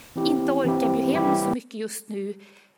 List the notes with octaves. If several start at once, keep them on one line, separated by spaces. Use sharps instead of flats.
E3 C4 E4 G4
E3 C4 E4 G4
E3 G3 E4 G4